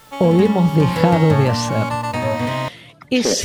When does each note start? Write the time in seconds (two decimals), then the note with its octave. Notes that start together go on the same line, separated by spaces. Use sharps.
0.12 C#4
0.24 A#3
0.31 A3
0.39 G#3
0.45 G3
0.80 F3
0.96 E3
1.12 D#3
1.30 A2
1.46 A#2 D4
1.69 C#4
1.91 D4
2.03 D4
2.13 B2 D#4
2.22 A2
2.31 A#2
2.39 B2
2.47 C3